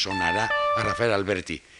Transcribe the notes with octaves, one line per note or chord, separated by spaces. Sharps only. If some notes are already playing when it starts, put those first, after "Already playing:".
A5
D5